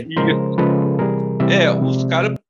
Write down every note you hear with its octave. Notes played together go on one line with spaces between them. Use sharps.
C#3 F3 G#3 A#4 C5
C#3 F3 G#3 A4 B4
C3 E3 G3 G#4 A#4
C3 E3 G3 D5 E5
C3 F3 G#3